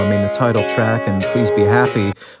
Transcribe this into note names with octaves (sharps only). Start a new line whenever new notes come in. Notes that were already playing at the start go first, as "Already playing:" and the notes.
Already playing: G#3 C#4 F4
G#3 C#4 F#4
A#2 G#3 C#4 G#4
A#2 F#3 B3